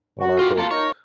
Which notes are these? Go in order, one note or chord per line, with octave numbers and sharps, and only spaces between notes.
F#4
F4 G4
A#3 F4 A4
D#4 A#4 C#5